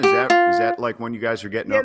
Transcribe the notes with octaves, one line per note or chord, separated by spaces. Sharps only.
G4
F4